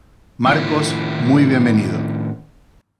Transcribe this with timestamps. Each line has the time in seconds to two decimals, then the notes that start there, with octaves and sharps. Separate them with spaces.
0.47 A2 D#3 E4 F4